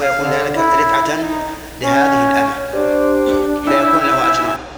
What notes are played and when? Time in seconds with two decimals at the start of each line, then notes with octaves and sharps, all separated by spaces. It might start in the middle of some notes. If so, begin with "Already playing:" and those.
0.02 F5
0.19 D3
0.56 E4
1.21 D#4
1.83 C#4
2.73 D4 G4 C5 D5
3.67 E4 G5 G#5 E6